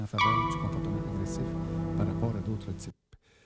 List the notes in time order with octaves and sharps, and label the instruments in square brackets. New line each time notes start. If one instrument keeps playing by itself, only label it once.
[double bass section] G1 C2 E3 [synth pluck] B5 C#6 D6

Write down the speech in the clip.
en faveur du comportement agressif par rapport à d'autres types.